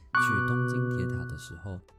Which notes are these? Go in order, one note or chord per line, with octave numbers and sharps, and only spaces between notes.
B2 C#6 D6 F#6